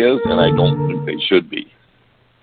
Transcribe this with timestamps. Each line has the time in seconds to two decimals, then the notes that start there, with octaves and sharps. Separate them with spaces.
0.16 A#4
0.25 A#3 A4
0.41 D3
0.57 D3 A#4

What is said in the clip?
is, and I don't think they should be.